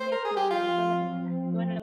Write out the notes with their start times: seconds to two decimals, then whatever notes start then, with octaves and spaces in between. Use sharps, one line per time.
0.00 C5
0.12 A#4
0.25 G#4
0.37 G4
0.50 F3 C4 F4